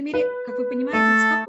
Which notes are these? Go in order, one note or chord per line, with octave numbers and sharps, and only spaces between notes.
B4
A3 A4